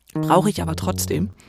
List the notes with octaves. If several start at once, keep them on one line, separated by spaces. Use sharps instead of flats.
D#3
F2
F#2